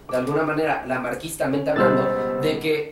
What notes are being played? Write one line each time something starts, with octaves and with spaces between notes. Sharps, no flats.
D6
C#4
C#2 B2 G3 C5 E6 A6